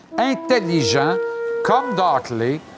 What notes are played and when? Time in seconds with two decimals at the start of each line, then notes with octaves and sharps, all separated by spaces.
0.12 E4
0.60 A#4
1.64 B4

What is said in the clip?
intelligents comme Dockley.